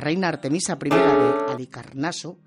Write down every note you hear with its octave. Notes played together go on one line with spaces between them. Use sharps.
A3 C#4 D4 G#4